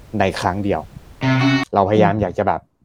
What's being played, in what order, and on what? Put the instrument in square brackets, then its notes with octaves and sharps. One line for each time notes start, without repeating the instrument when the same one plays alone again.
[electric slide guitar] C3
[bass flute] C#4 [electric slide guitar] F#4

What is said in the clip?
ในครั้งเดียวเราพยายามอยากจะแบบ